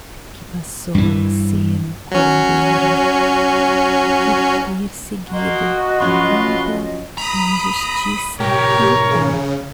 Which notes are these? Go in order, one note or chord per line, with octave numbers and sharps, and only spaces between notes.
G2 E3
F#3 C#4
A#3 F#4 D#5 C6
F3 F#3 C#4 F4 B4 C6
A#5 B5 D#6
B1 G#2 G4 A#4 C#5
C#3